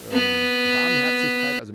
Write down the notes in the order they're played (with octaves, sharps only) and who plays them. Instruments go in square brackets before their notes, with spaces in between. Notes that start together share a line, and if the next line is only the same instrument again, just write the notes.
[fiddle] B3